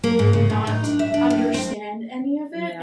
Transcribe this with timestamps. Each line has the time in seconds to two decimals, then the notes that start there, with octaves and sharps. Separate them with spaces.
0.04 A#3
0.19 G#2
0.33 C#3
0.50 A2
0.67 D#4
0.84 D4
0.99 E5
1.14 D4
1.30 A2
1.54 C4